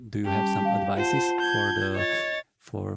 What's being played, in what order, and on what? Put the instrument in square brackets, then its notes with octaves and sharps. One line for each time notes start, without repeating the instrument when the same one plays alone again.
[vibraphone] G3 C#4 A5 [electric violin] G4
[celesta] F5
[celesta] F4 [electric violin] C5 [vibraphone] F#5 A5
[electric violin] G6 G#6
[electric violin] C#5 A6 [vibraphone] D#5